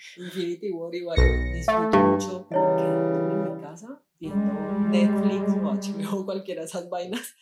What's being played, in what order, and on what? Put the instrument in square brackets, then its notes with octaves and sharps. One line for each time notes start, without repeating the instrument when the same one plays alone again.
[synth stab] B1 A#6 C#7
A3
[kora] G2
[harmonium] C#3 G3 [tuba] E3 [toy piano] E4 C#5 D#5
[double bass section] G3 G#3